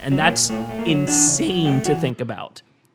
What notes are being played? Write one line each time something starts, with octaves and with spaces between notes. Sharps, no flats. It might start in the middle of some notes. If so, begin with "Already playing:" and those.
F#3
A#3
A#2
A#2 A3
A3
A#3
F#3
E3 D4
C#3
F#2
A3 G4
E3 F#4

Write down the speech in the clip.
And that's insane to think about.